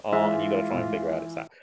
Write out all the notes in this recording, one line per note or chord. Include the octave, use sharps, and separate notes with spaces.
E3 G#3 F4 E5